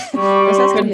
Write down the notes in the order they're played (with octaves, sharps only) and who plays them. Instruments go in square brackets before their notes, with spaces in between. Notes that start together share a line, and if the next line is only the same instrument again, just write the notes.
[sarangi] G3 [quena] C#6
[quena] C6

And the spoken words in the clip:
das hast Könnte.